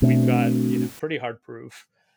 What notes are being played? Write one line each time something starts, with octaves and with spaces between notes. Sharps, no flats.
B2 A3 C4 D4